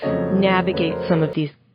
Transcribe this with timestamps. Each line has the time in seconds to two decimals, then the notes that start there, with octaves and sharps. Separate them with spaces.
0.02 F2 C#3 F#3 A3 C#5 D#5
0.73 F2 C#3 F#3 A3 B4 C#5
0.90 A#4 C5
1.08 A4 B4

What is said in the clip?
navigate some of these